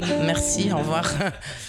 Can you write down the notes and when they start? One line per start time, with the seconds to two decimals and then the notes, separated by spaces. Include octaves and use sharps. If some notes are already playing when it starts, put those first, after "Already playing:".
Already playing: G2 F3
0.09 D4
0.53 A2 F3